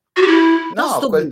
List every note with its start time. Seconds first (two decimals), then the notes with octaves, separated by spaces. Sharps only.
0.16 F#4
0.22 G4
0.28 E4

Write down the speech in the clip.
No, Tasto quel blu.